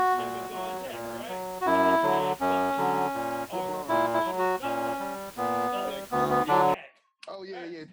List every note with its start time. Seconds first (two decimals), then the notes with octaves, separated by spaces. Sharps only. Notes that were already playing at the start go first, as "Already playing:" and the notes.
Already playing: F#4
0.17 A#2
0.55 F#3
0.91 A#2
1.28 F#3
1.61 F#4
1.65 F#2 E4
2.03 D3 F#3
2.40 F#2 C#4
2.77 D3 F#3
3.15 A#2
3.52 F#3
3.89 A#2 E4
4.13 E4
4.25 F#3
4.38 F#4
4.63 A#2 C#4
5.00 G3
5.37 A#2 B3
5.75 G3
6.11 D2 B3
6.30 B3
6.48 D3 F#3 D4